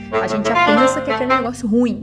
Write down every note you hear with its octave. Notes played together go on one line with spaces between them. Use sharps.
A2
A2
A2
F4
D4
C4
A3
C4